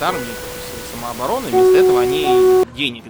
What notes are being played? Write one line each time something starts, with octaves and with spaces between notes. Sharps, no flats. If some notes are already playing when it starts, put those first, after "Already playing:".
B4
F#4
F#4